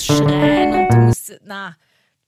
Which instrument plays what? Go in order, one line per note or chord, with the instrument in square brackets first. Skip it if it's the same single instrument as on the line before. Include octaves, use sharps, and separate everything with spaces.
[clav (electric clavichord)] D3
D3
D4
F#4
F#4
A#2